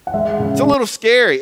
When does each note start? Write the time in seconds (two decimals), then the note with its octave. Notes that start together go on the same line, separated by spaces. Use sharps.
0.07 F#5
0.14 G#3 E5
0.40 C#3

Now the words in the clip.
It's a little scary.